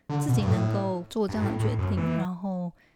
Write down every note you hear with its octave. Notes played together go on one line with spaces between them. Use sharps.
D3
B2
G2
A2
G2
A2
A2
F#2
E3